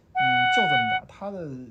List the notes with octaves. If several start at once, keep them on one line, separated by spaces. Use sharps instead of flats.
F#5